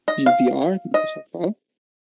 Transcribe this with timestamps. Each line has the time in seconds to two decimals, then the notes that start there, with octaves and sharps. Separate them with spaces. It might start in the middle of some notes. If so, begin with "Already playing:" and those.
0.08 D#5
0.26 F5
0.94 D#5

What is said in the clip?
de VR, como o pessoal fala.